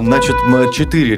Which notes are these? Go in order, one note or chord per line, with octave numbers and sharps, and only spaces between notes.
B4